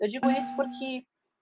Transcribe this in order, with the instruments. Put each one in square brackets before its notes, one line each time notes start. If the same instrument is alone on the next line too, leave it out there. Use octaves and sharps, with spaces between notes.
[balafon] B3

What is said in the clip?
Eu digo isso porque